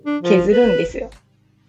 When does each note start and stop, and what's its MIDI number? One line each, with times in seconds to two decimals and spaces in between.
0.06 0.17 62
0.22 0.44 53
0.52 0.85 71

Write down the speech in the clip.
削るんですよ。